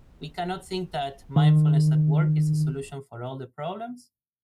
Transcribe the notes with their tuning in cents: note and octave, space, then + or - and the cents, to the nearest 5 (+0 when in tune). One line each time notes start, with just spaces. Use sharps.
D#3 -25